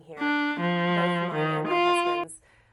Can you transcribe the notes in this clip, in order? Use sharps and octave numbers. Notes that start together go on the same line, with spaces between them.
D4
F3
D#3
F4